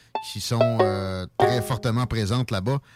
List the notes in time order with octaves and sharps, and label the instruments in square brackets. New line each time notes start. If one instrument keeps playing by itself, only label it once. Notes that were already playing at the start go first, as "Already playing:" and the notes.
[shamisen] A5
E5
F#4 C#5
G#3 F#4 G4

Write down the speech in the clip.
qui sont euh, très fortement présentes là-bas.